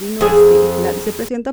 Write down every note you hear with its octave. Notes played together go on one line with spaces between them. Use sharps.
F2 G#4